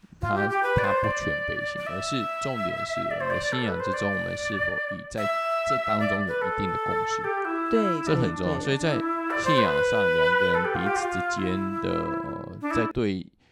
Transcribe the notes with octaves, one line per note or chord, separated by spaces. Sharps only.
F4
G4
G4
B4
D5
C5
D5
D5
E5
D5
C5
D5
A4
B4
C5
D5
E5
D5
B4
A4
G4
E4
D4
E4
D5
C5
B4
A4
G4
F4
G4
F4
E4
D4
E4